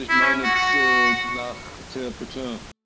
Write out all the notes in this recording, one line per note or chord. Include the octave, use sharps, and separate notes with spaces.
E4
C#4
F#4
F#4